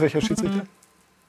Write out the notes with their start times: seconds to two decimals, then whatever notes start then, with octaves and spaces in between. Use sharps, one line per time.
0.23 A3
0.30 G#3
0.38 A3
0.45 G3